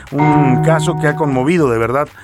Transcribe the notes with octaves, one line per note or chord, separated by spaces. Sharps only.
D#3 F#4 F#5 A#5 C7